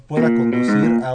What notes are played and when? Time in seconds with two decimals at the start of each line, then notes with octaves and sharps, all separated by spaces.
0.17 B2
0.22 A#2
0.53 B2
0.68 G#2
0.83 A#2